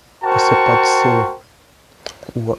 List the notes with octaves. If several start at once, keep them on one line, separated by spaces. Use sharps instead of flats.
F#4 A#4 C5 G5 A5 C#6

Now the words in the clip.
Você pode ser o,